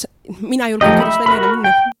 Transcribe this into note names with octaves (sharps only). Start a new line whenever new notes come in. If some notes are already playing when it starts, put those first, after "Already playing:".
F3 A3 D#4 G4 D#5
E5 B5
F#4 A#4 B5
G5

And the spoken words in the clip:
mina ei julgenud kodust välja enam minna.